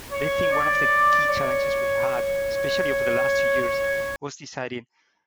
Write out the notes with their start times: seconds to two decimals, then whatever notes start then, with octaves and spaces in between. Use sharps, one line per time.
0.12 C#5
0.52 D5
1.29 C#5
2.06 C#5
3.61 C#5